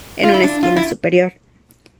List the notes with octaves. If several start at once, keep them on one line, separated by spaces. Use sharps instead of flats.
F4
E4
D4
F4
E4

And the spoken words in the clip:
en una esquina superior.